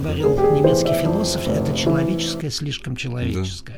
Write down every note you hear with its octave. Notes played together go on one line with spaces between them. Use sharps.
A#4
F1 G#4
G4
G#4
E3 C5
E5
F2
F1
E3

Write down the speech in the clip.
говорил немецкий философ, это человеческое слишком человеческое.